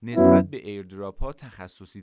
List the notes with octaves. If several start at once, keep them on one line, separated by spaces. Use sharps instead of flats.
F#2 F#3 B3 E4